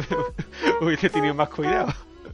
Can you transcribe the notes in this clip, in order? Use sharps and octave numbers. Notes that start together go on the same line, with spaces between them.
B4
A#4
G#4
F#4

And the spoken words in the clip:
hubiese tenido más cuidado.